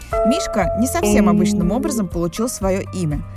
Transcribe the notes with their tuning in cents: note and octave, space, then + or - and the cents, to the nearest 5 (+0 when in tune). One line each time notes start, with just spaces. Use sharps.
A4 +0 E5 +30
G#3 +0 F4 +25 G#4 +30